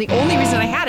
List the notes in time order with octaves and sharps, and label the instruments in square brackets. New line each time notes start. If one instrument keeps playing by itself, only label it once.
[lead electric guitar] G2 E3 [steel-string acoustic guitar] A#2
[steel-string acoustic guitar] D#4 F5 A#5